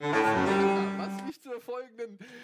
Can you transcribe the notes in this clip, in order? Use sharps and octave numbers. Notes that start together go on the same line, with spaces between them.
D3
A2
A2
F#2
G3